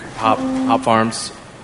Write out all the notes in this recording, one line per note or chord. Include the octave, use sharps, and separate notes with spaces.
C4